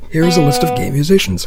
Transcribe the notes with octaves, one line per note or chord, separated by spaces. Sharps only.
B3